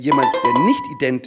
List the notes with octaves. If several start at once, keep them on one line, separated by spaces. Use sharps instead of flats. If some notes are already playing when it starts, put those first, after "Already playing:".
B5
A5
C5
B5
B5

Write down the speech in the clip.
jemand, der nicht ident